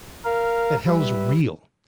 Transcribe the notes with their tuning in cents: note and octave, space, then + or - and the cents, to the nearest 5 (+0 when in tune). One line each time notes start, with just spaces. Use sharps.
A#4 +0 F5 -10
G3 -5 B4 +0 E5 -10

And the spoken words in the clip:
that hell's real,